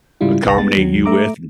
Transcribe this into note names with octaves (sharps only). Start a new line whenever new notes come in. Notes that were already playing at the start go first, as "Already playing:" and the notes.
G#2 C#3 G3 E4 F4
G1 C2 B4 G5 A5 A#6
G#3 B3 A6
D#2 F#3
A3 E5 A#5 D6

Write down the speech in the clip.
accommodate you with,